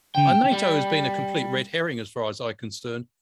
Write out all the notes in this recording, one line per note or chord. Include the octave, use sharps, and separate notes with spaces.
G5
G3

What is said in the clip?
Mm. And NATO has been a complete red herring as far as I'm concerned.